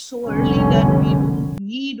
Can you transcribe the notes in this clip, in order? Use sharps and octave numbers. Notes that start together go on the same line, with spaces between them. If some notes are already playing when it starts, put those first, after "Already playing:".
F1 C2 B2 D3 G3 C#4